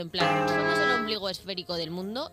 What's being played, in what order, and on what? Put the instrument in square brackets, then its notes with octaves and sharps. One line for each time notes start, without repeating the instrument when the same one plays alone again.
[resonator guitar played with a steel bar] G2 [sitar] D#3 C4 G#4
[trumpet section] E4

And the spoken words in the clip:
En plan, ¿somos el ombligo esférico del mundo?